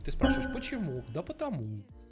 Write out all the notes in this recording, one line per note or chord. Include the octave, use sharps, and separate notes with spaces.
C#2 C4 C#4 G#5 F#6 G6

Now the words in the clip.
Ты спрашиваешь, почему? Да потому.